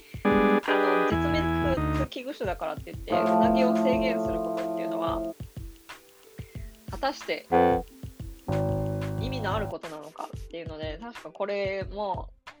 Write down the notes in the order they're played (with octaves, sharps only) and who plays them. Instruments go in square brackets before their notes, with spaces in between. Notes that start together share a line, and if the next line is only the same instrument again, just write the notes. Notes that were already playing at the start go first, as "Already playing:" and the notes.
[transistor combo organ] G3 G#3 B3 D4 G#4 D5
D4 G4 G#4 B4 D#5
E2 E4 G#5
D2 D#4
[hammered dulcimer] A2 F3 A3
[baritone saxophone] F2 [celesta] B4 F#5
[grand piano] G#1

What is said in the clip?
あの絶滅危惧種だからって言ってうなぎを制限することっていうのは果たして意味のあることなのかっていうので確かこれも